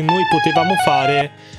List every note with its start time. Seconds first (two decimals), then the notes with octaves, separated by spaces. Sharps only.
0.09 A5
0.32 G#5
0.56 F#5
0.70 G#5
0.79 F#5
1.02 F5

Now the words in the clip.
noi potevamo fare